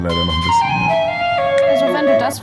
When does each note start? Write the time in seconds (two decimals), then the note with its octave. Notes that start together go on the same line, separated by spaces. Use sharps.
0.09 C6
0.29 C6
0.42 C6
0.49 A#5
0.61 G5
0.69 G#5
0.89 E5
1.08 F5
1.38 C#5
1.63 F5
1.67 E5
1.87 C#5
2.07 E5